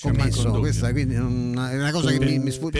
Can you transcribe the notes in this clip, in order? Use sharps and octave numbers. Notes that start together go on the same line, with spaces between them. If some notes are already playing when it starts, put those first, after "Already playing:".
A1
C3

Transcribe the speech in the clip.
un commesso. dubbio. Questa quindi è una cosa che mi, mi sfugge.